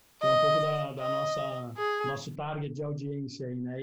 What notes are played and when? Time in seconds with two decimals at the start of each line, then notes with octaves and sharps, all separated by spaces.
0.22 D#5
1.00 D#5
1.77 G#4